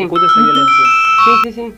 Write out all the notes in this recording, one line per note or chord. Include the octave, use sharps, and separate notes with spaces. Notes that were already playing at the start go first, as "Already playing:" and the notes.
E6
F6
G7
D7
E7
E6
C#6